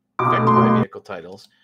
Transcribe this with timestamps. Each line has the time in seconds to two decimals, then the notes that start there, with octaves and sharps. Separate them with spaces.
0.19 B2 D6
0.37 A3
0.47 C6
0.56 B2